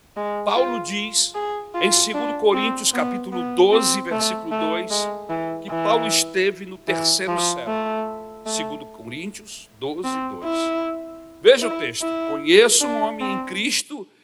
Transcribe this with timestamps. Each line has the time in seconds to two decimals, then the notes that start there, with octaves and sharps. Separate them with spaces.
0.17 G#3
0.56 F4
1.35 G#4
1.75 F4
2.14 D4
2.54 C4
2.94 B3
3.33 B3
3.72 C4
4.12 A3
4.51 A3
4.90 G#3
5.30 E3
5.70 E3
6.88 E3
7.28 F3
7.67 A3
8.46 A3
10.05 C4
10.44 E4
11.62 E4
12.02 E4
12.81 D4
13.20 C4